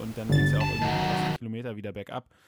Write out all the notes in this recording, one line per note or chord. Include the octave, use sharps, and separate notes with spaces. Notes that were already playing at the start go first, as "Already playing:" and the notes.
G1 A6
A5
D#3 F#3